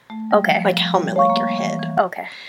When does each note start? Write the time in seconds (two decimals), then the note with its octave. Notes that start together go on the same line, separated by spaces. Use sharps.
0.10 A3
0.31 G3
0.45 F3
0.59 F3
0.74 F3
0.85 F3
0.94 G3
1.16 A3 C#5 F5 C#6
1.30 A#3
1.44 G3
1.58 E3
1.79 E3